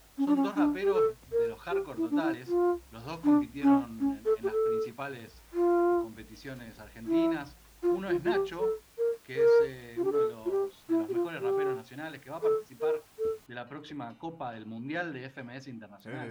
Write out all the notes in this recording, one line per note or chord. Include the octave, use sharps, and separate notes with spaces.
C#4
D4
C#4
D4
G4
A4
A#4
G4
E4
D4
E4
F4
D4
C#4
C#4
A4
G4
A4
F4
E4
F4
F4
F4
G4
A4
A#4
A#4
F4
G4
A4
F4
G4
E4
G4
F4
G4
A4
A#4
A4